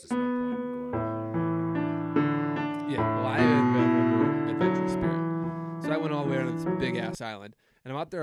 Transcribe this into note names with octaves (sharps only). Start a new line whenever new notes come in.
B3
B3
A2
E3
D4
D3
D4
A2
B2
E4
D3
F#3
E3
E3
D4
E3
F#3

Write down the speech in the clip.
just no point in going all the way back that way. Yeah. Well, I have a more adventurous spirit. So I went all the way around this big ass island, and I'm out there